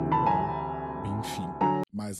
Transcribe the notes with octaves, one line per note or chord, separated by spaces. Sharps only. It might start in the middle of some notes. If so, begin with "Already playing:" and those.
Already playing: D2 C3 E3
A5 B5
G#5 A#5
D3 F#3 G#5 A#5